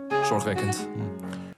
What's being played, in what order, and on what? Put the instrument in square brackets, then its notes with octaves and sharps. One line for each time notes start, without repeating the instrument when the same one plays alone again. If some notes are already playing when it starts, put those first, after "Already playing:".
Already playing: [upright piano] C#4
[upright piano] C#3 [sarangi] G#4
[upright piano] F#2
[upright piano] D#3 [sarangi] F#4
[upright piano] G#3
F#2
F#1